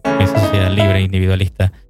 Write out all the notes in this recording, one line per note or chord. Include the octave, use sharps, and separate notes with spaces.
C#3 E3 A3 C#4
E4
D#4
E4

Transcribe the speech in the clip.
esa sociedad libre e individualista